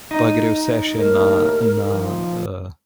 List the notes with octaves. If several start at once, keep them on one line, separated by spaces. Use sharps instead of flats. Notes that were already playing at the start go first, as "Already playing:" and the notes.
D#4
D#2 A2 A#4
F3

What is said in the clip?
pa gre vse še na, na uh,